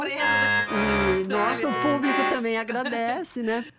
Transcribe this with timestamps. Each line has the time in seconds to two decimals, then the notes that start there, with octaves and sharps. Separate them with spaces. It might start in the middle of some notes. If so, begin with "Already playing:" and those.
0.18 G#2 C5 A#5 G6 G#6
0.66 D2 C#3 D#5 D6
1.30 A#2 F3 G#3
1.64 B2 F#4
2.02 G#3 C4 D4 F#4 G4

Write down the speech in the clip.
surpresa. né? E, Das nossa, o letrinhas. público também agradece, né?